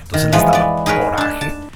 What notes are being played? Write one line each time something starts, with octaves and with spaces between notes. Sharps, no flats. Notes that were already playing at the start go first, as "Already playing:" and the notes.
D#3
E3 F3 G#3 B3
B3 D5
D#4 G#4 A#4 B4 C#5
D4 A5
A5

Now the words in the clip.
Entonces les daba coraje